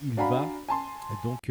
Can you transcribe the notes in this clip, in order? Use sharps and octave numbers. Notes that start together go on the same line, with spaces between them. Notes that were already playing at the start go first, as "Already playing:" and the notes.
D4 F#4 F5 G#5 A#5 B5
G#5 A5 C6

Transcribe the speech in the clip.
il va donc